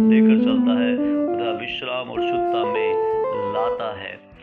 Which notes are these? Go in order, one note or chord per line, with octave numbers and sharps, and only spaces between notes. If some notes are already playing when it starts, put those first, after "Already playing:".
Already playing: A3
B3
C4
B3
D4
F4
F4
B4
A4
C5
B4
B4